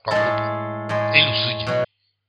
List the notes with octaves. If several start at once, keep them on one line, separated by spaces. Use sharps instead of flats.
A2 G#3 A4
A2 G#3
B2 F#3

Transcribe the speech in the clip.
Twakupa. Ili usije.